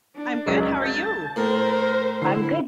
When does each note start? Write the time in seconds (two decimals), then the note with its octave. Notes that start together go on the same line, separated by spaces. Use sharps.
0.17 D4
0.46 C#2 F#3 G#3
0.82 A5 G6 A6
1.36 A2 A#4 C5
2.22 D3 E4 C7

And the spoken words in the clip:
I'm good. How are you? I'm good.